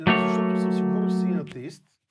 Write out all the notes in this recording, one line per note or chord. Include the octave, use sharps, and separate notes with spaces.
F#3 A3 A#3 C#5